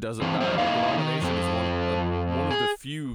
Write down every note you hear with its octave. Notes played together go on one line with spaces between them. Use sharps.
E3 C4
F3 G3 D4 C5
A#3 D#4 E4 D#5 F5
D#3
F2 C4
G#4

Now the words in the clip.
doesn't die. Like Abomination is one uh, one of the few